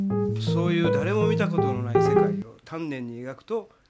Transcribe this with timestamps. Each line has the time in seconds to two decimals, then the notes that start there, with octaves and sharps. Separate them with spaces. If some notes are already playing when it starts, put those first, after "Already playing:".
Already playing: G3
0.10 A2 G#4
0.28 A2
0.47 E3 A#4
0.65 G3
0.84 A2 B4
1.03 A2
1.21 E3 A#4
1.39 G3
1.58 A2 G4
1.76 A2
1.95 E3 G4
2.06 G#4
2.13 G3 G4